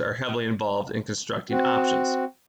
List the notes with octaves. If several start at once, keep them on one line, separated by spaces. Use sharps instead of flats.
C4 F#4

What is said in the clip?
are heavily involved in constructing options.